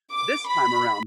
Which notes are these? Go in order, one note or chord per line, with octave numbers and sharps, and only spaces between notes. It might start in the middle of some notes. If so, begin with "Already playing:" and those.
D6
B5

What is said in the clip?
this time around.